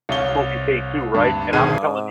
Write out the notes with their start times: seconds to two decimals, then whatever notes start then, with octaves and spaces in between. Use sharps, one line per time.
0.09 C2 C#5 F5 G7
1.14 D2 G2
1.53 G#1 B2 D#3 G#3 G#6 D#7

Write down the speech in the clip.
smoking K two, right? And I'm telling Oh.